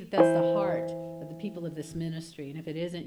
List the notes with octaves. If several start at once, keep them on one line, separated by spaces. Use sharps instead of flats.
E3 C5